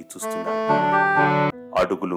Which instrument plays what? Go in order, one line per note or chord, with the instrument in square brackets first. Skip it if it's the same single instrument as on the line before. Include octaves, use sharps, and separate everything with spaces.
[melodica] A3
A3
[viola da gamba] D3 F#3 [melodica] D4
[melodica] G4
[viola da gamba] D3 F#3 [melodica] D4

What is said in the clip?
చూస్తున్నారు. అడుగులు